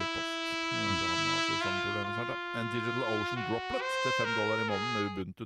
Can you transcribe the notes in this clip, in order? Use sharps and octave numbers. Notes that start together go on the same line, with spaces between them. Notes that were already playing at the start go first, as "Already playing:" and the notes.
Already playing: E4
F4
F4
F#4
C5
A#4
G#4